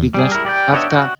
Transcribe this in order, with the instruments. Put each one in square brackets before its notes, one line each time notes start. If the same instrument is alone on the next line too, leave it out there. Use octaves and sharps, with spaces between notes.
[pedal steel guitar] G3 G#4
E4 A#4
G4 D5 D#5 G5
B3 D4 C#5 D#5 E5
F#4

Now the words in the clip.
בגלל שחשבת